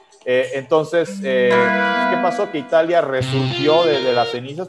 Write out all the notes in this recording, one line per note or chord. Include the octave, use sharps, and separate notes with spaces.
G3
A#3 E4 B4
B3
C3
F4
A#4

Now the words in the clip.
Eh, entonces, eh, pues, ¿qué pasó? Que Italia resurgió de, las cenizas,